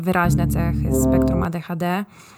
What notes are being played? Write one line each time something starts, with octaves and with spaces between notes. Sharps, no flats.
C#2 A2 D3
C3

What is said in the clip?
wyraźne cechy spektrum ADHD.